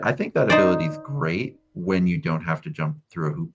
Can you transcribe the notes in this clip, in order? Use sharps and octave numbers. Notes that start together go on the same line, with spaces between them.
D#4 C5 D5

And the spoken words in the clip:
I think that ability is great when you don't have to jump through a hoop